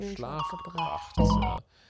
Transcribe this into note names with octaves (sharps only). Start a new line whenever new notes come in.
A#5 C#6
G#5 B5
A#1 G#2 E3 G#3 A#5
B5
F#5 A#5